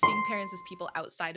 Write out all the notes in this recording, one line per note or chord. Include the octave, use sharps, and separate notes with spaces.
C6